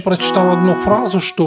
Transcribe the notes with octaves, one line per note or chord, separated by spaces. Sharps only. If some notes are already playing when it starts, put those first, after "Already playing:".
E3 B3 F#4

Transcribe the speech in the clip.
прочитал одну фразу, что